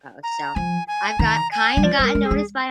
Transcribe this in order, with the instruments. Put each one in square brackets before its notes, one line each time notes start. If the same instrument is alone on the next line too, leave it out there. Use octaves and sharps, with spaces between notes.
[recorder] A#5
[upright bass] F3 [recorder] G#5
[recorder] G#5
[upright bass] D#3 [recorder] A#5
[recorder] G#5
[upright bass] G3
[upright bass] F3 [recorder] D5
[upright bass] G3 [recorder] C5
[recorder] A#4
[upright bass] G#3
[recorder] G#4
[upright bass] G#3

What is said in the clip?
post. So I've got kind of gotten noticed by